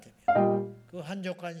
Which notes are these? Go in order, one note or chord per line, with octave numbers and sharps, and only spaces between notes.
F5
A#2 G3 D#5 G5